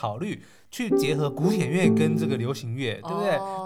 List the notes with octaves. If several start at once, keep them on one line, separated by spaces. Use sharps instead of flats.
B3 C#4 G4
F#4 A4
A2 A3 F#4 G4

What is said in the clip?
考虑 去结合古典乐跟这个流行乐，对不对？Oh.